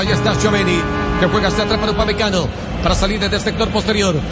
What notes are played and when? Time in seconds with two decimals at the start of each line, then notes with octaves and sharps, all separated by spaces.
0.06 G#1 B2 D#3 G#3 D4